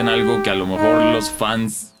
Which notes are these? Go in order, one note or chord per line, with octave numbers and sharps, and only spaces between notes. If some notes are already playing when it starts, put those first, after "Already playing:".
Already playing: G4
D#4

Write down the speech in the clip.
en algo que a lo mejor los fans